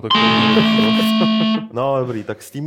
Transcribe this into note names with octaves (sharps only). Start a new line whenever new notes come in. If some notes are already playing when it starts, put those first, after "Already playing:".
A3 C6